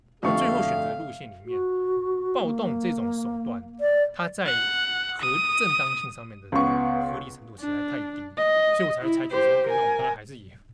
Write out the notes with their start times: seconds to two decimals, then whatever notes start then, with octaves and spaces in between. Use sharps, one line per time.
0.23 F2 D3 G3 A3 F#4 F5 C#6
1.46 F#4
2.43 A#3
3.81 D5
4.46 F#5
5.21 D#6
6.52 C#2 B3 C#6
7.60 D4
8.38 D#5
9.03 E4
9.32 G4 C5
9.67 A#4 G#5